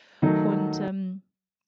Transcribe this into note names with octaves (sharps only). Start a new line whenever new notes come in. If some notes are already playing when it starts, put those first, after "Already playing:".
D#3 F#3 A3 D#4